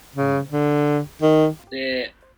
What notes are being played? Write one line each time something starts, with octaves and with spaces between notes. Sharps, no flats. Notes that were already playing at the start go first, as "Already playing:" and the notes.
C#3
D3
D#3